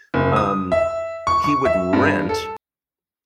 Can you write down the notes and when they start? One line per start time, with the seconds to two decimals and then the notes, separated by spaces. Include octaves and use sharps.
0.14 F#1
0.36 D#6
0.72 E5
1.27 C#6
1.44 C#6
1.65 E5
1.93 G2
2.29 A4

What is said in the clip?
Um, he would rent